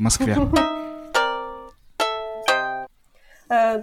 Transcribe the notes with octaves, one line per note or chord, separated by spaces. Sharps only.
D#4 D#5 E5
C4 A#4 D5
A4 E5
C3 C5 D#5 G5